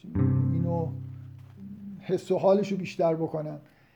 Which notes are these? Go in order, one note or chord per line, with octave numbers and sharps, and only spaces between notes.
G2 C3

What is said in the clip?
اینو حس و حالش رو بیشتر بکنم.